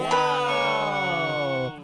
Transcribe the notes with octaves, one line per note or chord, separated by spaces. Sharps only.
B4 B5
C#5 C#6
F#5 C#6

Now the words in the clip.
Wow.